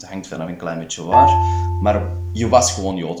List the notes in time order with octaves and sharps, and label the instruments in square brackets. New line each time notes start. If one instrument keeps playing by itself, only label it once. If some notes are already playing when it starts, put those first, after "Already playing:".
[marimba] F2 A5